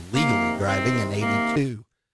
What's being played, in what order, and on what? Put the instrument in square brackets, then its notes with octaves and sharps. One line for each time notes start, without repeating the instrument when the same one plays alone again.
[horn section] C3 D#3 A#3
C4
A#3